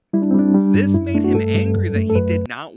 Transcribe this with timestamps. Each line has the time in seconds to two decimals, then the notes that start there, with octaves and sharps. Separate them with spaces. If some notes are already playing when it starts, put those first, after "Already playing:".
0.13 G3 E4
0.22 D4
0.31 C4
0.34 G3 D4
0.54 G3
0.74 G2
0.94 F#2 E4
1.15 A3 D4
1.24 F#4
1.35 G2 A4
1.55 G2
1.75 F#2
1.96 A3
2.10 A4
2.15 F#2 B4